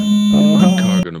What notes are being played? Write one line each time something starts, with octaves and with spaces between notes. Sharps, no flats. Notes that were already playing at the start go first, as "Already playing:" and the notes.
Already playing: G#3
F#3